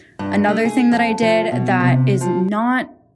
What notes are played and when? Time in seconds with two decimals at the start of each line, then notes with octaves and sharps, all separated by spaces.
0.19 G2
0.48 A3
0.65 G#4
0.92 F2
1.22 F3
1.52 B2
1.80 C3
2.21 F3